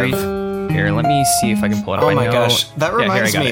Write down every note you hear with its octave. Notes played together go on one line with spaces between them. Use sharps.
G3
D#3
F5
G#3
B4